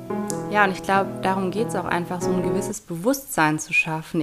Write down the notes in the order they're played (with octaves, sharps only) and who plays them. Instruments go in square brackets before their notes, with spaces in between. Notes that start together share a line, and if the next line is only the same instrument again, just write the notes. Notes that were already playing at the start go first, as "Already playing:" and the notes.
Already playing: [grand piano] B2 F#3 E4
[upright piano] G#3
E3
[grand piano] B2 G#3 E4
[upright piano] E3
[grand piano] B2 G#3 C#4 G#4 [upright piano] F#3
[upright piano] F#3